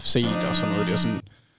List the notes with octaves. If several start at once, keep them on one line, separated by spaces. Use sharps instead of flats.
F2 D4 D#4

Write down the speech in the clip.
set og sådan noget, det er sådan,